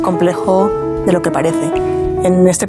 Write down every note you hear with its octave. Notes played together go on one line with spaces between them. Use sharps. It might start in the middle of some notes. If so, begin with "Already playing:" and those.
Already playing: E4
G#4
A4
A4
E4
E4
D#4
E4
F#4
F#4